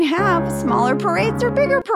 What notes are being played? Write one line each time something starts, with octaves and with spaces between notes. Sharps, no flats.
C#2 C#3 G#3 F4 C#5
C#3 G#3 F4
D#2 C#3 G#3 C#4
F4